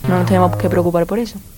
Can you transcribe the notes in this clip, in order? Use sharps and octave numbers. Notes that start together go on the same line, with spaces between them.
C3
A#2
G#2